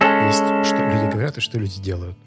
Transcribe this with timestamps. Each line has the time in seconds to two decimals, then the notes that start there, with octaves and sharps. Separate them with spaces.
0.01 G#3 C#4 A4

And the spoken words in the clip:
Есть, что люди говорят и что люди делают.